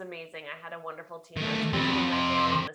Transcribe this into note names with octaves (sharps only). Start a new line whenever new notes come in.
D#3 A3
F2 B3 C4
C3